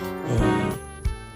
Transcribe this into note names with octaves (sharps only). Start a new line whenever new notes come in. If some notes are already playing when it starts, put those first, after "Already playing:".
Already playing: F#2 F#3
D#3
E3
F#2 F#3 G#3 D#4 F#4